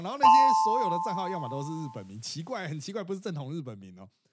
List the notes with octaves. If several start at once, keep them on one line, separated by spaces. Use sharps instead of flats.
A5 C6